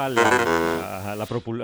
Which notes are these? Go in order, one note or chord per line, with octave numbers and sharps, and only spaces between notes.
A#2
A2
B2
A#2
E2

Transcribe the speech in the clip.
al, al, a la propul-